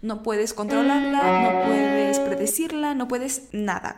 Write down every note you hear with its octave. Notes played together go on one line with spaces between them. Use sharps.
C#4
F#3
C#4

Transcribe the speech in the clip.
No puedes controlarla, no puedes predecirla, no puedes nada.